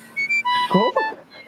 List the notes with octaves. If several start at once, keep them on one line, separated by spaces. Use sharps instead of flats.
C#7
D7
B5
B5
A5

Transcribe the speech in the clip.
Como?